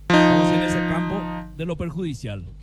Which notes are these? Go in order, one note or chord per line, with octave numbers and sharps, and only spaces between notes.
F3 D#4